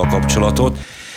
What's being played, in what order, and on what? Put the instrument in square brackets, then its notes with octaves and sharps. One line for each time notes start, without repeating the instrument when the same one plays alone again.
[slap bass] C#2 C#3